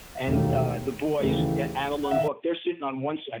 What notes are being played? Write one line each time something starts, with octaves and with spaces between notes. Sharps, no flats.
E1 D#2 D#3 A3
D#2 C#3 E3 A3
F#5
D#3 E5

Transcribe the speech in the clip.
and uh, the boys, Animal and Hawk, they're sitting on one side.